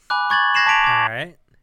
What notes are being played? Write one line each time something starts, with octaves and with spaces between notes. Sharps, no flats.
G#5 B5 D6 F#6
C#6 G#6 A6 F#7
F#6 G#6 A#6 C7 E7 F#7
A5 D6 B6 D7 F7
D6 G#6